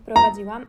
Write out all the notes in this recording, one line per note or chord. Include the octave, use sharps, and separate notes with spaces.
A#5